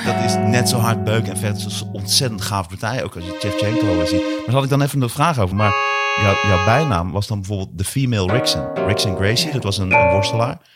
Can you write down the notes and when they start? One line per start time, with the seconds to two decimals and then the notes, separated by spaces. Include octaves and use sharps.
0.05 G#2 F#3 F#4 E5
3.14 D#4 C5
5.58 G#4 C#5
8.28 D#3 B3 C#4
8.76 C3 F#3 A#3
9.91 A#2 C#4 D4 A5 D7 D#7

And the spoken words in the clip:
dat is net zo hard beuken en. Dat is een ontzettend gaaf partij. Ook als je Chevchenko eh, ziet. Maar daar had ik dan even een vraag over. Maar jouw, jouw bijnaam was dan bijvoorbeeld de female Rickson. Rickson Gracie, Ja. dat was een, een worstelaar.